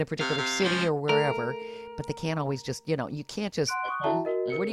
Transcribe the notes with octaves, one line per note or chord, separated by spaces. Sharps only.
C3 F5
C3
F3 G#3 C#4
A3 A#4
F#5 C6 F#6 D7
C#6 D#6 F#6
E4 F#4 E5 G5 A5 A#5
F#4 A#4 D#5
A#4 C#7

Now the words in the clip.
a particular city or wherever, but they can't always just, you know, you can't just, mm-hmm. Mm-hmm. where do